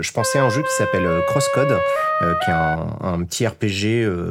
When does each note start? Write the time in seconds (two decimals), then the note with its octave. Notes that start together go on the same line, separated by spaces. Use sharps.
0.18 C5
0.63 C5
1.07 C#5
1.96 D#5
2.41 F#5